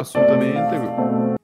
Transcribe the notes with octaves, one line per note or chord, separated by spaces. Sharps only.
B2 A3 C4 D5
F5
B2 A3 C4